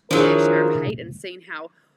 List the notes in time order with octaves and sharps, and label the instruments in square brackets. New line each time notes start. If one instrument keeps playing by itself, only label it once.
[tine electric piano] D#3 [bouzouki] F3 F#3 [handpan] D4 E4 G#4 [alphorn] A#4